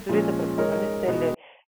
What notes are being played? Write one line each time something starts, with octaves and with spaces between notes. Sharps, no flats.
A#2 F3 G#3 C#4
G#3 D#4 A#4 C#5
B2 G#3 B3 D#4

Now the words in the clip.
дори за професионалистите или